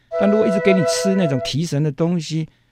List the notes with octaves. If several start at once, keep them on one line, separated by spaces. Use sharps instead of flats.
B4 E5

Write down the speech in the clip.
但如果一直给你吃那种提神的东西，